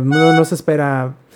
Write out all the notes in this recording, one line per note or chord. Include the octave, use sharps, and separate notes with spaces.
F#5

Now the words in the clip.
No, no se espera.